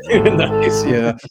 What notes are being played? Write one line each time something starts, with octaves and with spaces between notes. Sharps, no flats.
G#1 G#2 D#3 A4
A4
D3